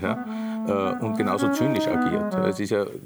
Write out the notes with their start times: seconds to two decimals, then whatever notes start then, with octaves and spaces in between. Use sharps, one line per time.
0.05 A3
0.15 B3
0.24 A3
0.81 B3
0.99 A3
1.18 B3
1.37 C#4
1.56 D#4
1.74 D#4
1.93 B3
2.11 G#3
2.31 F#3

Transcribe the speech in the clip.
Ja? Äh, und genauso zynisch agiert. Es ist ja